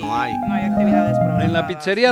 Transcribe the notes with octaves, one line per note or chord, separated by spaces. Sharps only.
D4 G#5
D4 G5
B3
G#3 F5
G#3
G#3 D#5
D4 F5
B2 D#5
F3 F5
G2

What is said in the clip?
No hay. no hay actividades programadas. En la pizzería